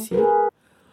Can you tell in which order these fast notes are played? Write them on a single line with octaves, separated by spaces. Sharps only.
A#4 B4 G#4